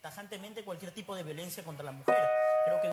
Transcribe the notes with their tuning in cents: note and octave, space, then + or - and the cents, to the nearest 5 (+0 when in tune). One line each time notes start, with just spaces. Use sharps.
D#5 +0 F#5 +0